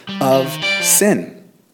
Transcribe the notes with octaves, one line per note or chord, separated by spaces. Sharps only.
G3
F3
D#3
G3 D5
F3